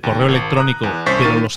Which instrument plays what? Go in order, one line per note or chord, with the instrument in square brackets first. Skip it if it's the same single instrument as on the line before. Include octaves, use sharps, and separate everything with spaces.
[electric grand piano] D#2
G#1
A#5 D#6 F#6
E2
C2 C#4 C5 C#6 A6 B6
D#3 A#3 A6 D#7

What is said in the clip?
correo electrónico pero los